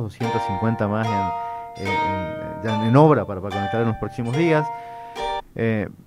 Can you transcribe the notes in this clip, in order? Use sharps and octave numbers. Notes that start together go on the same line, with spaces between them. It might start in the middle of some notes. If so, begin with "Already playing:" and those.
F4 A#4 D5 G5
A#4 F5 A#5 D#6
D#4 A#4 D#5
D5 A5 D6
D5 G5 D6
A#4 F5 A#5
G4 A#4 D5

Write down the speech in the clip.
250 más en, en, ya en obra para, para, conectar en los próximos días. Eh,